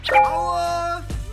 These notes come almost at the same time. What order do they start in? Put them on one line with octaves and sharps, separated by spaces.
E5 C5 G#5